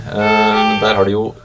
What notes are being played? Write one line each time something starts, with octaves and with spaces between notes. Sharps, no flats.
A4
G4